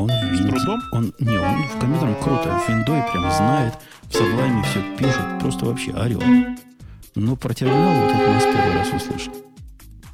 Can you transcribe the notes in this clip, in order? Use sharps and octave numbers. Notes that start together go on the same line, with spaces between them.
E5
C4
E6
D5
C#4
C#6
A3
C3
C#3
E3
F4
E5
A#3
D6
D#3
C#4 F4 A4
C#3 G3
G3 D4 E5
F#3 C4 G#4
B3
C4 G#4